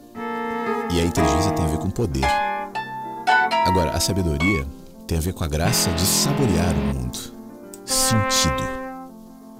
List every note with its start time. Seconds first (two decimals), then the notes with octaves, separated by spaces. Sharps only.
0.16 A#3 A4
0.66 G#4
1.17 D#3 A#3 E4 G#4
2.22 D4 G#5 C6
2.75 A5
3.27 F#4 A4 F#5 B5
3.51 E4 A#5 B5
4.40 C#6
5.65 E2 G#3
7.89 C4